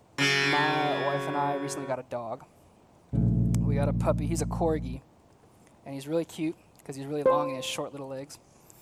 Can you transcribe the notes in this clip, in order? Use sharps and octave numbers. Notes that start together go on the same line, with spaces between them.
C#3 F#3
A#1 A2 C#3
C5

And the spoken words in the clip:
my wife and I recently got a dog. We got a puppy. He's a corgi, and he's really cute because he's really long and he has short little legs.